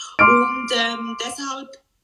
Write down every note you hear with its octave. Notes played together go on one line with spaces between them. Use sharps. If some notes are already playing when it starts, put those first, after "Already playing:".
C6 D6 F6 D7